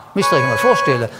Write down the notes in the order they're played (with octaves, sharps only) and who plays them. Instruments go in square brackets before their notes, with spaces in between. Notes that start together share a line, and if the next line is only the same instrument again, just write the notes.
[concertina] B4 C#5 G#5 C#6 F#6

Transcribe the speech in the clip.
Müsst ihr euch mal vorstellen,